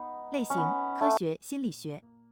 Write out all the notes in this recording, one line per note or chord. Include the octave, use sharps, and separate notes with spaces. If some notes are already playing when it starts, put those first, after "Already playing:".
Already playing: B3 D#4
C#4
B3
A3